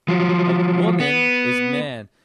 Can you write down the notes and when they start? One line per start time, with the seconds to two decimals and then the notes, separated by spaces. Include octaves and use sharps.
0.08 F3 F#3
1.00 B3